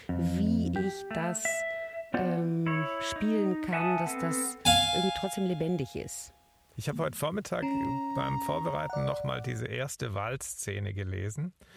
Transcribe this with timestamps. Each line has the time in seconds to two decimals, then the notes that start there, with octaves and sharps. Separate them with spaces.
0.09 F2
0.76 G4
1.11 A3
1.45 E5
2.14 B3 F4 C5 D5 F#5
2.67 E4 C#5
3.16 D#4
3.73 E5 F#5 G#5 A5 D#6
4.06 B3 C4 A4
4.65 F5 G#5
7.62 C#4 A#5
8.90 D5 F#5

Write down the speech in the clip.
wie ich das ähm, spielen kann, dass das irgendwie trotzdem lebendig ist. Ich habe heute Vormittag beim Vorbereiten nochmal diese erste Waldszene gelesen